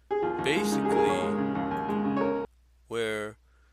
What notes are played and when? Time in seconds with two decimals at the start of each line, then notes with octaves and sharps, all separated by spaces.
0.11 G#4
0.22 D#2 F4
0.38 D#2
0.56 G#3
0.72 C#3 D#4
0.85 G#4
0.89 D#2 A#4
0.96 G#4
1.05 D#2 C#5
1.22 G#3
1.38 C#3
1.55 D#2
1.71 D#2
1.88 G#3
2.04 C#3
2.17 C#5
2.21 A#4